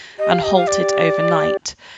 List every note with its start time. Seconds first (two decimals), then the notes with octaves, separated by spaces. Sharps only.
0.18 G4 D#5
0.31 F5
0.43 D#5
0.55 F5
0.67 D5
1.17 G4